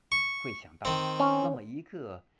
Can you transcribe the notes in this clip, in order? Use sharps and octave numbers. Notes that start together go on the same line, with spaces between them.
C#6
D#3 C4
C#4